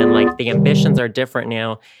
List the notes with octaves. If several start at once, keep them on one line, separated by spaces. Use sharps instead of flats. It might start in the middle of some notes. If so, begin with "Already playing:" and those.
Already playing: B3 F4 G#4 D5
C3 D#3 G3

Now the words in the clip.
and like the ambitions are different now.